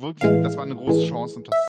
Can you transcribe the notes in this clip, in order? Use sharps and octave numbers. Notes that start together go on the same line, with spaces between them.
A1 A2 E3 G#3 F5
A1 A2 E3 G#3
E5